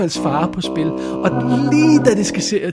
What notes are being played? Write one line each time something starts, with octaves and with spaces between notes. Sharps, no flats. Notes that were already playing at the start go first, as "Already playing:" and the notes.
B1
C2
C3 B3
E1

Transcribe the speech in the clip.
helst fare på spil. Og lige da det skal